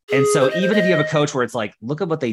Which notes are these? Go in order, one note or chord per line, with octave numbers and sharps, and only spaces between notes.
G#4
C5
D#5
C5
D#5